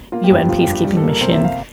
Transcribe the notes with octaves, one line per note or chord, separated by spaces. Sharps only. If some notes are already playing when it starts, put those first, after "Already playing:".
A#3 F4
G4
G2
G4
F3 F4
G4
G2
G4
G3 G4
A4
A#3
A#4
C3 C5
E5
F5